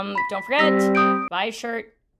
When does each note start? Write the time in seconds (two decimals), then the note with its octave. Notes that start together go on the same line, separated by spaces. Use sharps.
0.15 B5 B6
0.59 G3 C4 E6 A#6 B6
0.95 D#6 G6 D7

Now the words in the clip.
Um, don't forget to buy a shirt,